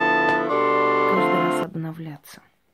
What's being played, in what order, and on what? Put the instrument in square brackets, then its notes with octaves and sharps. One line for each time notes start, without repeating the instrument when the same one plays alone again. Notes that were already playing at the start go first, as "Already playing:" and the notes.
Already playing: [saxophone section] D3 F3 B3 E4 A4 [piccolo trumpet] A5
[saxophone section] B2 G3 D4 A4 [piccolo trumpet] C6
[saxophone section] D3 A3 C4 F4